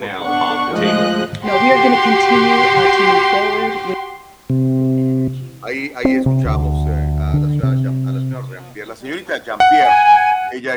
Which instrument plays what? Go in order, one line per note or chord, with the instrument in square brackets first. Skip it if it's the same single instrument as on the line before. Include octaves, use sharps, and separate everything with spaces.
[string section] B3 D4 F#5 C#6
F3 G#3 A3 D#5 F#6
[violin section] F#4 G4 C6
[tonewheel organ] C3
[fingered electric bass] C4
C3
D2
D3
C3
[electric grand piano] F#5
[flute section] G#5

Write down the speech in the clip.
now off the table? No, we are going to continue uh, to move forward with clean energy. Ahí, uh, ahí escuchamos eh, a la señora, Jean- a la señora uh, Jean-Pierre. La señorita Jean-Pierre, ella